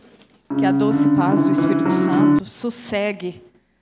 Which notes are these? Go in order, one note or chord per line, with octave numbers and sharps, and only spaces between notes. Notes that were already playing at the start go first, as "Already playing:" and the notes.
C#3
D3
D3
E3
E3
F#3
D3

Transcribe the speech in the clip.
Que a doce paz do Espírito Santo sossegue